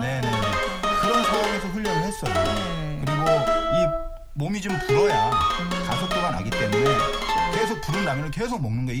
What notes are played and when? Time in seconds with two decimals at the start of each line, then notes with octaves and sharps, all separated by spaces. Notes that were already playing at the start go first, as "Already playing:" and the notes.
0.23 A4 A5
0.33 C#5 C#6
0.42 D#5 D#6
0.52 C5 C6
0.63 C#5 C#6
0.83 D#5 D#6
1.03 D#5 D#6
1.14 D#5 D#6
1.24 C#5 C#6
1.34 A4 A5
1.44 C5 C6
1.85 A4 A5
2.26 F#4 F#5
2.35 E4 E5
2.45 C#5
2.56 C#5
3.07 D#4 D#5
3.26 E4 E5
3.47 E4 E5
4.69 F#4 F#5
4.89 G#4 G#5
5.09 A4 A5
5.32 D#6
5.41 C#6
5.50 C5 C6
5.71 C#5 C#6
5.91 C#5 C#6
6.11 D#5 D#6
6.52 C5 C6
6.72 G#4 G#5
6.86 D#5 D#6
6.99 C#5 C#6
7.13 C#6
7.22 C6
7.29 A5
7.38 C5 C6
7.53 A4 A5
7.89 C#6
7.94 C5 C6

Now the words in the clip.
네네네. 그런 상황에서 훈련을 했어요. 네. 그리고 이 몸이 좀 불어야 가속도가 나기 때문에 음. 그렇겠죠, 네. 계속 불은 라면을 계속 먹는 거예요.